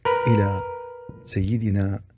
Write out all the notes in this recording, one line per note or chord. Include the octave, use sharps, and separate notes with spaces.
A#4 B4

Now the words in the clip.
إلى سيدنا